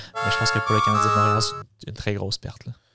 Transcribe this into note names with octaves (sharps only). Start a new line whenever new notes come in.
A4 C#5 F5
C#6 D6
G#3 D#6 E6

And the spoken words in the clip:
Mais je pense que pour le Canadien de Montréal, c'est une, très grosse perte.